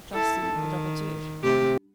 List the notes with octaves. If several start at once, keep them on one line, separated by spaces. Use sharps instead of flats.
E4 A4
D#3
C3 A3 G4